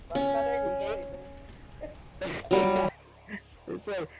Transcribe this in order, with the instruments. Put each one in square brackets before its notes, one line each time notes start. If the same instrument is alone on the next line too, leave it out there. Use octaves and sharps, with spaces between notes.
[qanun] C#4
F#3 G3